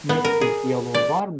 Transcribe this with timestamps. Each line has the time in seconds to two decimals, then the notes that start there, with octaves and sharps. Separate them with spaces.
0.09 B3
0.25 A#4
0.41 G#4
0.95 D5